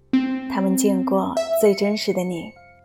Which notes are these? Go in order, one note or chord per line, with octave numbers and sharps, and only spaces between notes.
C4
E5
C#7